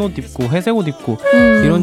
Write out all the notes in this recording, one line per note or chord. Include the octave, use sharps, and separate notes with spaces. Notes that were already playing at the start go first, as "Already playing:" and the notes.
C#5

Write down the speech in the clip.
옷 입고 회색 옷 입고 음. 이런